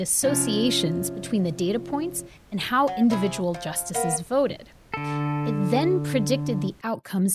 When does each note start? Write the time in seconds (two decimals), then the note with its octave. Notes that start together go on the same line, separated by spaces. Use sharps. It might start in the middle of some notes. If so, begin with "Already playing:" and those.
0.23 C3 F3 C#4 F4
2.87 F#3
3.10 C3 E4 G#4
3.54 F3
3.94 A#3 B3 B4
4.94 D3 A4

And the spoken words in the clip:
associations between the data points and how individual justices voted. It then predicted the outcomes